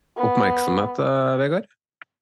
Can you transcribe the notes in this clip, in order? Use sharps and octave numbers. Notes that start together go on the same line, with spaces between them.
B3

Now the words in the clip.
oppmerksomhet, eh, Vegard?